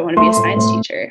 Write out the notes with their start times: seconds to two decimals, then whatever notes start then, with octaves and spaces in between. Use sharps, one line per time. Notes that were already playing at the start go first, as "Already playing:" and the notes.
0.17 A3 C6
0.37 A2
0.56 A2